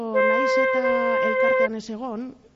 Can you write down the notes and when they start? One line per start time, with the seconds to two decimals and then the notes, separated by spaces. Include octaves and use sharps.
0.14 C5
0.83 C5